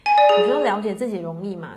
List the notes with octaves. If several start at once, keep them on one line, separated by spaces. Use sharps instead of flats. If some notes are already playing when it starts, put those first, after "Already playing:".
G#5
D5
G#4